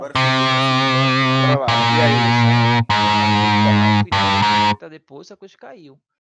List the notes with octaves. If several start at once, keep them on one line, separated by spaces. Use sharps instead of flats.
C3
A#2
G#2
G2
G#2